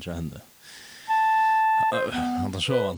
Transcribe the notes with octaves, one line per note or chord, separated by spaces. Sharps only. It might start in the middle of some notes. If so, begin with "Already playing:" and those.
A5
C5
B3
B4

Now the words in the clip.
til henne, han där så han